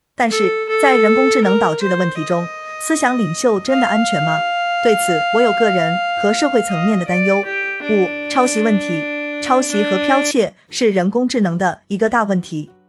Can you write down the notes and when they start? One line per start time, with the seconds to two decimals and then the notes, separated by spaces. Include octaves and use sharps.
0.30 A4
0.69 A4
1.44 A#4
1.81 C5
2.19 D#5
3.69 F5
6.70 D#5
7.08 D5
7.45 G4
7.82 D4
9.71 D4